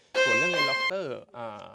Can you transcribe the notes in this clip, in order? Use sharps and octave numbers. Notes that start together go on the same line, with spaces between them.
C5
C6